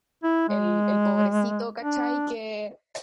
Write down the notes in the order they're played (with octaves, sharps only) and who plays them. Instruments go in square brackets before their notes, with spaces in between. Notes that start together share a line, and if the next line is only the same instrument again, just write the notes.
[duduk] E4
G#3
D4